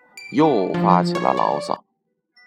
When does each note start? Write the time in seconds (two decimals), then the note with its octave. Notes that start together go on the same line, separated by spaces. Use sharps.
0.17 D7
0.40 D4
0.74 F3
1.15 C#5
1.37 D5